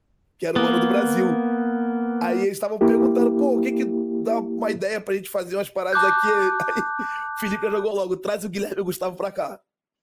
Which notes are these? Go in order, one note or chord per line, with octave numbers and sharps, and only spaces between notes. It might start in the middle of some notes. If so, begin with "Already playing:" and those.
A#3 B3
A#3 E4 G4
A5 D6 F#6 G6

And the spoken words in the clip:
que era o ano do Brasil. Aí eles estavam perguntando, pô, o que que dá uma ideia pra gente fazer umas paradas aqui. Aí o Felipe jogou logo, traz o Guilherme e o Gustavo pra cá.